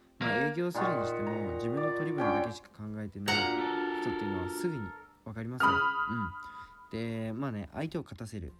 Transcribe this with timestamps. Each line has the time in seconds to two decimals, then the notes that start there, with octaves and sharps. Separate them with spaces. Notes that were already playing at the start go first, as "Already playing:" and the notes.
0.22 A#3
0.75 A#2 D#3 F4 F#4
1.27 A#5
1.77 D5
2.18 D3 C#4 G5
3.28 A#2 D4 F4 F#4 F#5 A#5
3.59 A4 A#4
5.60 B5 D#6 F6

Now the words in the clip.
まあ営業するにしても自分の取り分だけしか考えてない人っていうのはすぐに分かりますよ。うん。で、まあね、相手を勝たせる。